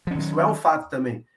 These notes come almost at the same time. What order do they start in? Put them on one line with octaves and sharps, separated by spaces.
F3 C#4 D#3 F#3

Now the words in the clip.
Isso é um fato também.